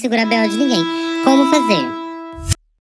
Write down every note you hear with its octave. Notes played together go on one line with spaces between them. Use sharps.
E4 E5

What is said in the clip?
segurar BO de ninguém. Como fazer?